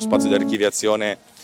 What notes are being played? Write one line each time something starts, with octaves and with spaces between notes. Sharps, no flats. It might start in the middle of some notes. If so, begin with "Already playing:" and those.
Already playing: A3
C#4